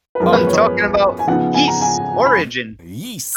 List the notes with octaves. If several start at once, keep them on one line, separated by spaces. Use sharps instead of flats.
B4
F#2 F3 G#3 B3 A#4
B4
C#5
B4
G#5
C#3 F3 B3 D#4 F#5
G#5
A#5
G#5
B5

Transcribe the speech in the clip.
Oh, I'm you're talking about Ys Origin Ys.